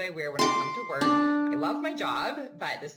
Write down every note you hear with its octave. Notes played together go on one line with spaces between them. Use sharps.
C6 D6
D4